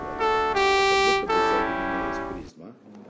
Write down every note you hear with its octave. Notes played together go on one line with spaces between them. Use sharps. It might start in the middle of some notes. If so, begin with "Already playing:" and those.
Already playing: A3 D4 F#4
A4
G4
G3 C#4 E4 G4 A4